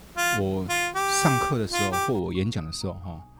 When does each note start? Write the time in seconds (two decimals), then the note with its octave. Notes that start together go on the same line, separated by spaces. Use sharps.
0.17 F4
0.69 F4
0.95 G4
1.73 F4
1.92 G4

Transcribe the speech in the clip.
我上课的时候或我演讲的时候哈，